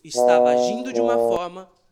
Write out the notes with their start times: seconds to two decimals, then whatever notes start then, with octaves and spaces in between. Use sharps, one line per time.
0.17 B2
0.94 A#2